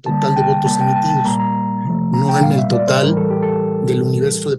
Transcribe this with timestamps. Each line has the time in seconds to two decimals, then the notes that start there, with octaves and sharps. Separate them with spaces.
0.06 D3 G3 A#3 A5
0.22 A5
0.36 G5
0.65 C3 G3 A#3 A5
0.81 G5
0.96 A5
1.10 A5
1.25 A#2 G3 A#3 A#5
1.40 A#5
1.84 C3 F3 A3
2.14 A#5
2.29 G5
2.43 A#2 G3 A#3 F5
2.58 E5
2.73 D5
2.88 C5
3.03 A2 E3 G3 A#4
3.17 A4
3.30 G4
3.43 A4